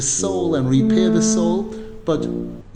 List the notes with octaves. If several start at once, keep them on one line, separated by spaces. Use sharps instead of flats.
F#2
A3
A#1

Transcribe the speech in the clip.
soul and repair the soul, but